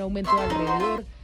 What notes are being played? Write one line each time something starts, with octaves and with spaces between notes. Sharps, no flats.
C#5 D5 E5 C6
A4 F5
D#4
F#4 C5
F4 E5